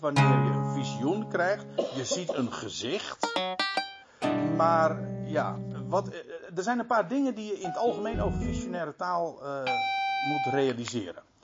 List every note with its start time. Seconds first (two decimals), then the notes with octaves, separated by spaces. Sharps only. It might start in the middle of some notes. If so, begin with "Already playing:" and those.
0.16 C#3 G#3
3.23 A#4
3.36 F#3
3.59 G4
3.77 G5
4.22 B1 G3 D4 E4 D#5 F#5
7.65 F#5
7.87 D#4 G#4
8.14 F#1 E2 F#3 F#4
8.41 A3 B3
9.68 G5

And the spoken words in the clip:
wanneer je een visioen krijgt. Je ziet een gezicht. Maar ja, wat, uh, er zijn een paar dingen die je in het algemeen over visionaire taal uh, moet realiseren.